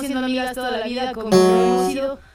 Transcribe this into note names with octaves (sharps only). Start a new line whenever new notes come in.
F#3